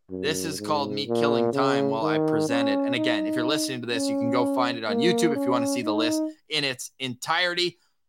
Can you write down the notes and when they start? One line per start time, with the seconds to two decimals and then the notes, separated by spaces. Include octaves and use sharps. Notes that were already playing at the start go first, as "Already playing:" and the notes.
0.11 F#2
0.58 G#2
1.06 A#2
1.53 C#3
2.01 D#3
2.49 C#4
2.97 D#4
3.92 C#4
4.88 A#3
5.35 C#4
5.83 D#4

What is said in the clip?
This is called me killing time while I present it. And again, if you're listening to this, you can go find it on YouTube if you want to see the list in its entirety.